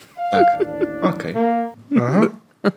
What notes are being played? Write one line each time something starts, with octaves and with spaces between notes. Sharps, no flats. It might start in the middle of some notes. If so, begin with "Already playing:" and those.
F5
A1 D#2 D4
A#3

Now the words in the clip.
Tak. Okej. Okay.